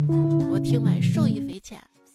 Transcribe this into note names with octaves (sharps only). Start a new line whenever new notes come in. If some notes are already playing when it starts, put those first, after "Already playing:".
Already playing: D3
E4
E4
C#4
C#3
C#3
F3
A#2
A3
C#4